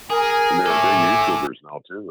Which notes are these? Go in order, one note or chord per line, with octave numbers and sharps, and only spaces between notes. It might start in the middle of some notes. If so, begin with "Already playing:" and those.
G#4 A#4 G#5
E4 A4 D6